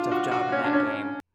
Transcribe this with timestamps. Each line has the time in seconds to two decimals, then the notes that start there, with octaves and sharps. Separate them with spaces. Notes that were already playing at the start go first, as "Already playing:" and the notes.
Already playing: D4 F4
0.12 F#4
0.31 F#4
0.52 C#4
0.64 D4
0.73 C#4